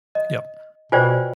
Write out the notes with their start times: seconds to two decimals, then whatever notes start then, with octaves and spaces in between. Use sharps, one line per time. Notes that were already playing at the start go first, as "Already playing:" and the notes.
0.15 D#5
0.92 B2 F4 B4 C5 D5 G5 G#5